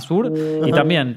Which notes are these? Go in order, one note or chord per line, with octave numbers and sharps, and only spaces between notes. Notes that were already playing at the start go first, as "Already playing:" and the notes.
D#3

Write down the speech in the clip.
Sur y también,